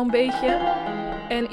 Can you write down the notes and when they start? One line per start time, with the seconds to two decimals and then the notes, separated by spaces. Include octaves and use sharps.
0.09 E3
0.29 G4
0.34 E3
0.48 F4
0.60 E3
0.67 G4
0.86 G#3
1.12 G#3